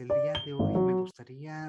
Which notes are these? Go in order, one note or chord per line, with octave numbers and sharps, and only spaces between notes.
D5
G7
G#1
F#3